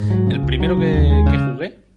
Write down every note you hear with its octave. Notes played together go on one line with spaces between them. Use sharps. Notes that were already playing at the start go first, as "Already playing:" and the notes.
Already playing: G#2
F#3
C#3
C#2
F#3
C#3
D#2
G#3
C#3